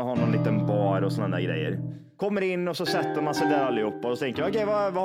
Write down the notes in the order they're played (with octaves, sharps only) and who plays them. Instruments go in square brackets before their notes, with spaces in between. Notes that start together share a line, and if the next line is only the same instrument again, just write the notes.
[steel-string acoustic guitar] B2 E3 D4 D#4
[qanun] D#3 F3 G4 [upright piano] G#6
[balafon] D4 [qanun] G4 F#5 [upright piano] G6
[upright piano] F2 D3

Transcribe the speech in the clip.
har någon liten bar och sådana där grejer. Kommer in och så sätter man sig där allihopa och så tänker okej, vad, vad